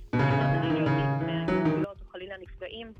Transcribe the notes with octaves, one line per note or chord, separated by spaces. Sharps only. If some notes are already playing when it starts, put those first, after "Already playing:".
B2
C#3
C#3
C#3
E3
E3
D#3
C#3
E3
F#3
E3
D#3